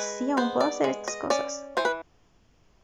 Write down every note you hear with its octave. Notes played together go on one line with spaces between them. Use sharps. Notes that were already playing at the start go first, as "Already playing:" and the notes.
Already playing: G#3 B4
B3 C5
D5
G#3
D#5
C#4 D5
E3 C5
B4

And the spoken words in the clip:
Sí, aún puedo hacer estas cosas.